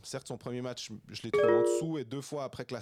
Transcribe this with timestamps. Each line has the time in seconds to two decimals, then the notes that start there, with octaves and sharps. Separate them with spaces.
1.34 G#4
1.39 D5
1.44 A#4
1.48 F4